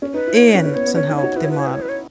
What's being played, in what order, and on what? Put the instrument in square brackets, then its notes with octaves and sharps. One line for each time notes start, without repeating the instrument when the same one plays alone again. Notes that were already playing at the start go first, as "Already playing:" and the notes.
[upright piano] C#4
[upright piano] D#4 [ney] B4
[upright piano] E4
[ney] C#5
[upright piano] C#4 [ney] B4
[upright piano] C#4
[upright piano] B3 [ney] C#5
[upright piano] B3
[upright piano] C#4 [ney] C#5
[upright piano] D#4
[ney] C#5
[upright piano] F#4
[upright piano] E4 [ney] B4
[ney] C#5
B4
C#5
B4
C#5
B4
C#5